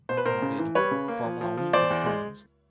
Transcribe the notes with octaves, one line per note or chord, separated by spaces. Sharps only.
B2 C5
B4
B2 A#4 C5
C#3
E3
G3 B4 C#5
C#3
A#3
F3
F3
F3
E2 C5 D5
E2
G#3